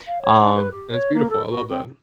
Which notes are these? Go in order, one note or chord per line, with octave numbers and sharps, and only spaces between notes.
F5
C#5
D4
B4
G4
C#5
A#3
A4
F#4
C4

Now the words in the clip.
Um, and it's beautiful i love that